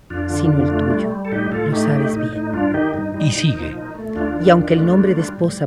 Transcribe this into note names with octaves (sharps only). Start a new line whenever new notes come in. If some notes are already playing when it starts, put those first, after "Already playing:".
F2 D4 F4
D3
F2
A3
G3
G3
A4
A2 D#4 G4
A2 F4 A4
A3 D#4 G4
A3 D#4 G4
A2 D#4
A2 D#4
G2 D4 F4
D#3 D#4 G4
G2 D#4
G3 D#4
A#2 D#4
F3
A#2
A3
D#2 D4 F4
D#3
D#2
A3
G3
G3
A2